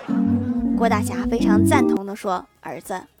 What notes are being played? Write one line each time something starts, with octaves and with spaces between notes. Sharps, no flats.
G3 A#3 C#4
G2
B3
A#3
A#3
G#1
C#4
G3 B3
G2
A#3 B3
G#1
G3 C#4 E4
G2
A#3 D#4 G4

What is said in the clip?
郭大侠非常赞同的说：“儿子，